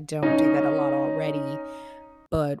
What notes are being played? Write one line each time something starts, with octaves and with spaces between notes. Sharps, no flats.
C#4 D#4 D#5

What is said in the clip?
don't do that a lot already, but